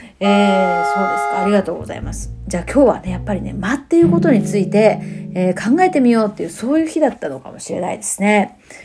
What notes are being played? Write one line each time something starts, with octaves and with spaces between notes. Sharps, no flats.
G#4 F5
A2
G#1
A#1
B1
D#3 F#3 G#3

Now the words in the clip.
えー、そうですか。ありがとうございます。じゃあ今日はね、やっぱりね、間っていうことについて、えー、考えてみようっていう、そういう日だったのかもしれないですね。